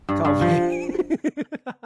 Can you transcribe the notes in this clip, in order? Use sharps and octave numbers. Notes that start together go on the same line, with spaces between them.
G2
G2
F3